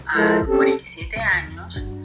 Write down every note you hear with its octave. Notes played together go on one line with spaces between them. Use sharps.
F3 G#3 E4 A4 A#4 C5
C4 C#4 G4 A4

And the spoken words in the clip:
A los 47 años,